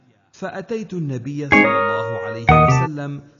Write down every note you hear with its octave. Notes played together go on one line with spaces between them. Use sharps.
G#3 C4 D#4 G#4 C#5
A#4 C#5 D#6
D#2 A#4 D#5 F#5 D#6
C3 G4 A5